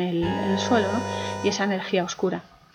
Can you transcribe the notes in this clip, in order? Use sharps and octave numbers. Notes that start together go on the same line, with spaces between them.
G#1 G2 G3 G#4 B4 A#5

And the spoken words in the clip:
el, suelo, ¿no? Y esa energía oscura.